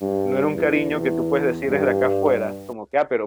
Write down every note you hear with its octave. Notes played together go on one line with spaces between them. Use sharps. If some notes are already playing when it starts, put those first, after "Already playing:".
Already playing: G2
E2
E2
G2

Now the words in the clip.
no era un cariño que tú puedes decir desde acá afuera, como que, ah, pero